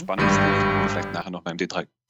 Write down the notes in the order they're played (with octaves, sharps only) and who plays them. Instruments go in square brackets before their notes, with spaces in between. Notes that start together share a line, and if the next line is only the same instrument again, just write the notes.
[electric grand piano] G#1 G2 G3 G6 D#7